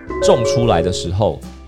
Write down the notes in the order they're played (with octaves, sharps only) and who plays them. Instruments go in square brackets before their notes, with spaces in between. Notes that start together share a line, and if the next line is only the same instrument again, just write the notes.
[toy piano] F#4
C#5
F#4
G#4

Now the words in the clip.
种出来的时候。